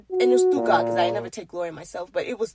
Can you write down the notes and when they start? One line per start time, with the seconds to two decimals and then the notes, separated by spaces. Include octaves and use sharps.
0.11 F#4
0.55 A#2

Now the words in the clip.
and it was through God because I never take glory in myself, but it was